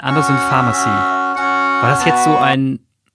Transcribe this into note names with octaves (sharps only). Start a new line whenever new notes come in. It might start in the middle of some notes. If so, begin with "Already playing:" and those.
C#4 F#4 C#6
F#5
E5
C#4 F#4
C#4 F#4 F#5
B3 F#4 A5
B5
C#6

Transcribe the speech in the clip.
Amazon Pharmacy. War das jetzt so ein,